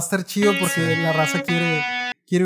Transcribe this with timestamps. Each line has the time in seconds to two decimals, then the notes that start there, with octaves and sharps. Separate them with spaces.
0.43 C#4
1.49 B3